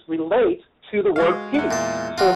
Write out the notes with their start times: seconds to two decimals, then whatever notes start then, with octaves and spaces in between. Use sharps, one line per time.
1.16 G#3 F#4 F5
1.54 E2 G#3 E4 F#5
1.71 A#2 A5
2.18 F3 F4 F#4